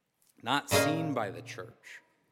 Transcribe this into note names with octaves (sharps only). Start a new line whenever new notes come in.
A#2 C#3 A#3 D#5 F5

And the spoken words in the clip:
not seen by the church,